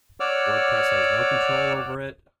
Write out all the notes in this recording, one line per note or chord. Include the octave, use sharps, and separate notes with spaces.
C#5 D5 F#5 D6 E6 F6